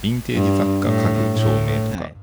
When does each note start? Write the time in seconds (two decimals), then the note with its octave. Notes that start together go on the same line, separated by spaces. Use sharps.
0.33 G2
0.84 A2
1.35 A2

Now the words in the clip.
ヴィンテージ雑貨家具照明とか、はい。